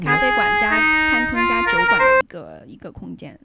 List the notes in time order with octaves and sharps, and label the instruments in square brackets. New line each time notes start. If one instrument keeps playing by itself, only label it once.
[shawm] G#4
D#4
F4
A#4
A#4
A#4
C5